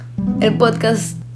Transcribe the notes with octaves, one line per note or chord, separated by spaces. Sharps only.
G3
B3
C#4
E3